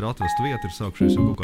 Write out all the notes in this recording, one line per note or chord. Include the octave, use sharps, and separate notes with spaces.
G#5 A#6
G3 C4 D4 F4
G#1 A2 C3 C#4 C6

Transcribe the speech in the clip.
ir atrasta vieta, ir sākušies jau kaut